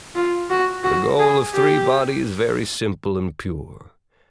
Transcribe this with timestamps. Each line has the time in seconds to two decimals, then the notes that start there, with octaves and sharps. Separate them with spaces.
0.15 F4
0.50 F#4
0.84 F#4
1.19 G#4
1.54 G4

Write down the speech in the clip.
The goal of Three Body is very simple and pure